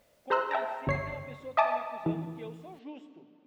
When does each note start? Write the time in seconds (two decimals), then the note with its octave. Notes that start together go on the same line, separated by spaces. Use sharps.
0.30 G#4 C5 A#5 C6 E6 F#6
0.51 E5 G5 A5 A#5
0.87 G1 C#5 C7
1.57 D#5 E5 G#5 A5 D6 D#6
2.06 E3